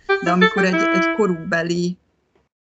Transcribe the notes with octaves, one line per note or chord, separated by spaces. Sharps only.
G4
E4
A4
G4
E4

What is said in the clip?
de amikor egy, egy korúbeli